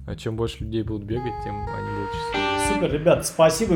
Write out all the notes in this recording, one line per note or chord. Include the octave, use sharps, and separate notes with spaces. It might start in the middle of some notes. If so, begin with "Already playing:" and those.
G#4
A#4
D4 G4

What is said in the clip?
чем больше людей будут бегать, тем они будут счастливее. Супер, ребят, спасибо.